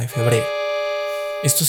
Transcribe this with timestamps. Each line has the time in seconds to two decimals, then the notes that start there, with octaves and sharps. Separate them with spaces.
0.11 G#4 D5